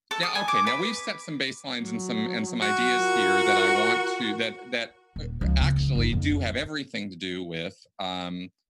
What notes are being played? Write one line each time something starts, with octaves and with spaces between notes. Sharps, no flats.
A4
D#6
G#5
D6
B4
F#3
F#4
F4 A#4
D#1
C#2 F3
C#3 B3
G1 D#4
F2 C#4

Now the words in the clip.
now, okay, now we've set some baselines and some and some ideas here that I want to that that uh, actually do have everything to do with um,